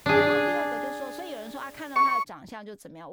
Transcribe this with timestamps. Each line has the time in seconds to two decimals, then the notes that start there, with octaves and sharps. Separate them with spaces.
0.06 D4 G#4
1.96 C#6